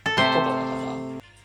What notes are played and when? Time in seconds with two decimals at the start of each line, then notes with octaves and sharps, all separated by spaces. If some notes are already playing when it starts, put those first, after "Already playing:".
0.06 A4
0.17 C3 A3 C5